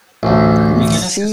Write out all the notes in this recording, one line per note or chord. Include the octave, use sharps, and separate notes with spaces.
A1 D2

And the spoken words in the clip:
Y que en ese Sí.